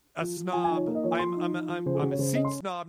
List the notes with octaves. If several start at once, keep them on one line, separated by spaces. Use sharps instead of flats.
F3
F3
F3 G#5
G#5
D#4
C#5
A#3
D#5
F3 C#5
G#5
F3 C6
D#4
F3
F3
C#3 C5
G#4
C#3 F#4
C#5
C#3 C5
C#4 D#5
C6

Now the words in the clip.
a snob. I'm I'm a, I'm I'm a seat snob.